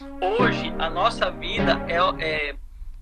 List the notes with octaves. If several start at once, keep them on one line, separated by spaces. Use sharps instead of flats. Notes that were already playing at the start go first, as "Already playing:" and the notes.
Already playing: C#4
C3 G3 A#3 D#4
D#2 C#3 G3 C#4